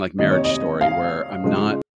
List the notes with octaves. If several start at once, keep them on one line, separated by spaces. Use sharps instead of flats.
C3 D#3 A#3 D#5
C#5
D#5
F5
C#3 F3 G#3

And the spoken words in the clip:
like marriage story where i'm not